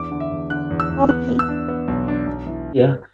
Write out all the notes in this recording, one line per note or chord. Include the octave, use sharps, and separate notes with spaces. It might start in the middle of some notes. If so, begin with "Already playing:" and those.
Already playing: E2 D4 D6
D3
E5
E2
D3 F#6
E2
E6
E2
B3 F#6
B3
E6
D4
B3
B1
D4
B1
E3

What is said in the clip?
Kopi ya